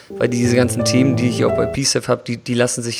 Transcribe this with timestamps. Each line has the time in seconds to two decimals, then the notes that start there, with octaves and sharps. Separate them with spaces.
0.10 G3
0.27 G3
0.44 A2
0.62 A2
0.79 A2 D5
0.96 E3
1.13 A2
1.32 G3
1.48 E2 E5